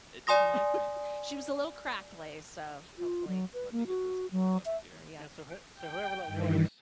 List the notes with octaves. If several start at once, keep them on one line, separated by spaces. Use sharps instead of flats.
D5 G#5 C6 D#6 A#6
F4
F#3
B4
A#3
F#4
F#3
E5
G5
G2 D#3 E3